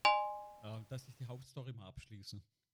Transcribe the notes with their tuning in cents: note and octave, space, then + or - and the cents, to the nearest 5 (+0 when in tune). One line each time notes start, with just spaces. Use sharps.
D#5 -45 G#5 +0 C6 +0